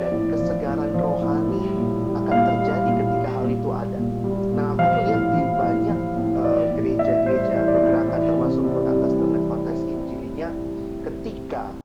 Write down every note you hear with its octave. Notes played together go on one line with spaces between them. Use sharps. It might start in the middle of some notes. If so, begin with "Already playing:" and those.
Already playing: F3 D5
A2
F3
A2
F3
A2
G3
A#2
G3
A#2 F5
G3
A#2
G3
A#2
G3
A#2
G3
A#2
F3 F5
A2
F3
A2
F3
A2
E3 D5
A2
A2 E5
G3 C5
E3
D5
A2
E3
C3
C3
G3
E3